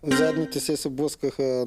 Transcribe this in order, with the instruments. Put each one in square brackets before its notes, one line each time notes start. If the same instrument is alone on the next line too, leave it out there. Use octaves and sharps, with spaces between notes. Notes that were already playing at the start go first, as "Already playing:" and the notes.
[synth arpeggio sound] C4 A#4 G6 A#6